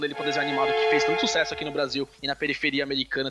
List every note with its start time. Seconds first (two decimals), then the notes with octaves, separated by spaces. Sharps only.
0.12 F#4 A4 F5 G#5